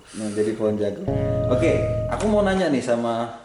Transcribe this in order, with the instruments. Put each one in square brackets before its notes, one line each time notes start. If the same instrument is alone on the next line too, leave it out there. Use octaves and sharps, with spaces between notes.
[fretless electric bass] E1 C#3 [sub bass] A2 [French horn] D#5